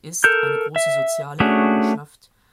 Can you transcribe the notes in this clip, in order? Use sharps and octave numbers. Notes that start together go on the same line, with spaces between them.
A4 A#4 G6
E5
A3 C#4 D4 F#4 G#4